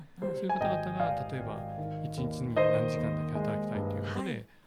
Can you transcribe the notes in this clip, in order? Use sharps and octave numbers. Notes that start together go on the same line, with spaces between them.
G3 C5
G#5
G#1 D#5 G5
G#2 D5 F5
G#1
D#3
D#2
D#3 C5 D#5
D#2
G#3
G2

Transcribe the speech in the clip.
うんうん。そういう方々が例えば 1日に何時間だけ働きたいということで、はい。